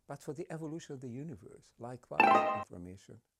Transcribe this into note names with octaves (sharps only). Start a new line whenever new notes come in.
D#5 E5 G5 A5 C6